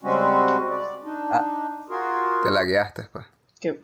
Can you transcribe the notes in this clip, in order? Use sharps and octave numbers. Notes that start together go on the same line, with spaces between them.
C#3 G3 G#3 C4 C#4 F#4
D5
D4 D#4
F4 F#4 G#4 A#4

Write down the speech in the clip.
Ah, Te la guiaste, pues.